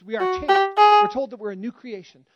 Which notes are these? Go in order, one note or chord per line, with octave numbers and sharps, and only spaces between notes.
F#4
G4
G#4